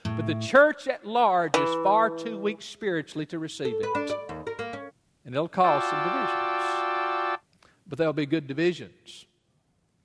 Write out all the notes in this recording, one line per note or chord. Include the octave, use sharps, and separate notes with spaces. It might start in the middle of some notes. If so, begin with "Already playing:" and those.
A2
E3
A4
B4
D4
D5
D#2
A#4
A#3
C#4
F4 F#4 D5 G5 A5 E6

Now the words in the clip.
But the church at large is far too weak spiritually to receive it. And it'll cause some divisions. But there'll be good divisions.